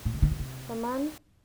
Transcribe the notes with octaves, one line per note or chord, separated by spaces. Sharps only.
A#2
C#3
D#3
B2
C3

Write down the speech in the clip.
Teman,